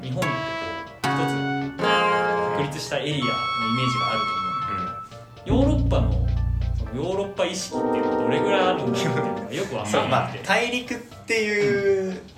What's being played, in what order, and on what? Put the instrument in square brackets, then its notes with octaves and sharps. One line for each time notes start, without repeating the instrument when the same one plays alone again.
[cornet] E4 [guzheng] C#5
[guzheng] C#3 F#4 [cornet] F#5
[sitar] F2 G#3 A#3
[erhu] C#6 [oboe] E6
[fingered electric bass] F1 A#1 C4 C#4
[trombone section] B3 C4 D#4 G4 A4 A#4
B2 F#3 G3 A#3 G4